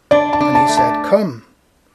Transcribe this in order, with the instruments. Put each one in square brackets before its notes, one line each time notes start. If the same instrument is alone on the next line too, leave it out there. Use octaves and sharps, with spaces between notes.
[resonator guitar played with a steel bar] D4 [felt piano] D5
[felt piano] A5
[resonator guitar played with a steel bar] D4
[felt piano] A5
[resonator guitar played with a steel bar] A3
[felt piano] A5